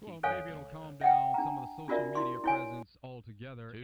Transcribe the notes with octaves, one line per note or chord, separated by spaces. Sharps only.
A4 C5 C#5 F5 G#5
E5 F#5 G5
D4 A#5
D4 F4 F#4 A#4 D5 E5
E4 C6
E4 C#5 G#5